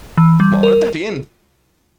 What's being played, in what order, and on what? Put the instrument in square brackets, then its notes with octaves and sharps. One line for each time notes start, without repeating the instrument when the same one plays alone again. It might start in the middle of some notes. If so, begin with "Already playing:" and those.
[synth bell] E3
G3
A#4